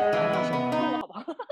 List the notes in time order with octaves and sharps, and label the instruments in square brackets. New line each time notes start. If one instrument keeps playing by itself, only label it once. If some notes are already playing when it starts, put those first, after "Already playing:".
Already playing: [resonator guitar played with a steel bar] G#3 [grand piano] D#5 F#5
[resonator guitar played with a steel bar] E3
B3
B3
D#4